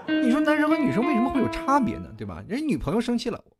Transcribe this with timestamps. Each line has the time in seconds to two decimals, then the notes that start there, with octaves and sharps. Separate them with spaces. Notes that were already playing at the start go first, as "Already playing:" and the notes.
0.08 D#4
0.71 E4
1.02 F4
1.35 E4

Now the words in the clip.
你说男生和女生为什么会有差别呢？对吧？人女朋友生气了，